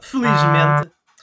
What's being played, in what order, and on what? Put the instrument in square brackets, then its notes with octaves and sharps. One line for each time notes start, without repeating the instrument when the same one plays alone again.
[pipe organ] D3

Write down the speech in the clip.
Felizmente,